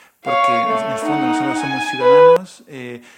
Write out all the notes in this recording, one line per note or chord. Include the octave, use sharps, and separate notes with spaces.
C#5 F5
A3
D#4 F#5
G#5
B4